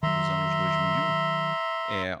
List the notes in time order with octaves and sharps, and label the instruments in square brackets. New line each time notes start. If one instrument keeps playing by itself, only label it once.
[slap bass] D#3 F#3 [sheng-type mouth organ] E5 A#5 C6